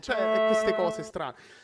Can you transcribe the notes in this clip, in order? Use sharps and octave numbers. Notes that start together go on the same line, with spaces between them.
A3 E5